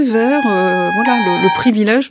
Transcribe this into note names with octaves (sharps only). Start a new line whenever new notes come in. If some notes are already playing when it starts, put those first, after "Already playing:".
G#5
G5 A#5